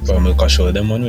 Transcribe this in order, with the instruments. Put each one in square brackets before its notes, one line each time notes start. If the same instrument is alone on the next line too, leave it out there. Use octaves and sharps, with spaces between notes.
[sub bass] C#2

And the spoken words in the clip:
Pô, meu cachorro é demônio.